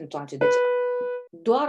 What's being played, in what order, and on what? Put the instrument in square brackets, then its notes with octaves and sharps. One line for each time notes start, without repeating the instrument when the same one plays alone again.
[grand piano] B4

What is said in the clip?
întoarce. Deci doar